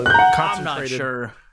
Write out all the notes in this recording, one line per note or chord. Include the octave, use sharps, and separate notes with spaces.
F#5 A#5 F#6 G6